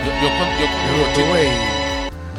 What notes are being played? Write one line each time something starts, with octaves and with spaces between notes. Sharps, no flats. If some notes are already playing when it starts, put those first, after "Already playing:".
Already playing: A3 C#4 F#4 A4
A#5
B5